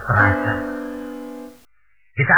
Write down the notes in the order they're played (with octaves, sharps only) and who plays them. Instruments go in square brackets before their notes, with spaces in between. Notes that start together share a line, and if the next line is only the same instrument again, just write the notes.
[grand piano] B3 D4 C5 E5 G#5